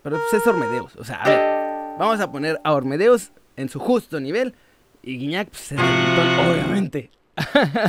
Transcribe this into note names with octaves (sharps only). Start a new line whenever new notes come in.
A#4
D4 G4 A4 D#5
C3 F3 F#4